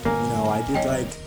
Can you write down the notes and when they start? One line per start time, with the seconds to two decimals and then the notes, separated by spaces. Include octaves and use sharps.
0.05 G1 A#3 G#5
0.74 B1 E2 C#3 C#5 D#5 G5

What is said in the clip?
you know, I did like